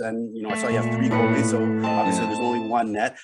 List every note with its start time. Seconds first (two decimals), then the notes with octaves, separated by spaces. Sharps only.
0.50 A3
0.72 A#2
1.11 A2 B4 F#5
1.84 C4 D#5 A5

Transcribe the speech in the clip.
And you know, I saw you have three goalies, so obviously yeah. there's only one net.